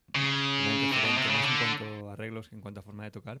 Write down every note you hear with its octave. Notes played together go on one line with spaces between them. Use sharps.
C#3
C3
B2
C3
C#3
D3